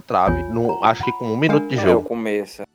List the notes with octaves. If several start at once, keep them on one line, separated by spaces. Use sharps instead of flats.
A#1 E2 F4 C#5 G#5
F#5 A#5
F#5 B5
G#3 D4 A#4 F5 G#5
D5